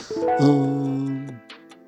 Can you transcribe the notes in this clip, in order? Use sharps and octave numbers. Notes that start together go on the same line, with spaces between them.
A4
E4
B4
F#5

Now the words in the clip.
嗯。